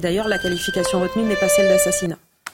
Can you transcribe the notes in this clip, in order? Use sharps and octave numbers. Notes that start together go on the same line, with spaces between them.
G6
C5
D5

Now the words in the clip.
D'ailleurs, la qualification retenue n'est pas celle d'assassinat.